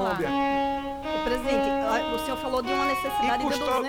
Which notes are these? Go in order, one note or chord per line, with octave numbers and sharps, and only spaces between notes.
C#4
D#4
C#4
D#4
F#4
G#4
B4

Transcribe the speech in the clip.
Colômbia. O presidente, o senhor falou de uma E necessidade de custou, 200...